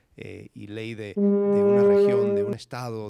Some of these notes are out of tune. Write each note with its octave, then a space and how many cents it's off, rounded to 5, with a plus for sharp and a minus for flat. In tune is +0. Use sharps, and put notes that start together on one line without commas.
G3 +45